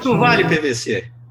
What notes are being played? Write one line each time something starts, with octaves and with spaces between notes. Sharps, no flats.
C#3 E3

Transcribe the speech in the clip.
Quanto vale PVC?